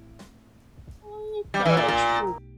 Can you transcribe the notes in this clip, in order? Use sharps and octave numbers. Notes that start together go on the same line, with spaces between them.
G3
E3
A#2
A#2